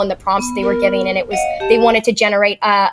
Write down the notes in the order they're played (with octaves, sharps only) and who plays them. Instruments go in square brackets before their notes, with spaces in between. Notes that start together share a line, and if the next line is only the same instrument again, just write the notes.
[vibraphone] B3
[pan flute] A#4
[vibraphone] C#5 D#5 F5 [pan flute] F#5
[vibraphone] G4 [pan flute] A5